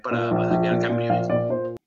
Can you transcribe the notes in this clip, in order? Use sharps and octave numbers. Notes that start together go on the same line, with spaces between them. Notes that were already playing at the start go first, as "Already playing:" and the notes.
A#2
A#1
A#1
A#2
A#2
A#1 F5
A#2 D5
A#2 C5